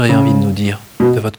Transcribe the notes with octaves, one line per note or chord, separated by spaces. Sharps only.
C#3
B2